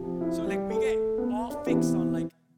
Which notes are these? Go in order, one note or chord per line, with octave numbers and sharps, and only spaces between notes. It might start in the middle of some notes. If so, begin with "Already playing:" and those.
Already playing: C3 F3
E4
G3
A3
B3
D4
C3 E3 B3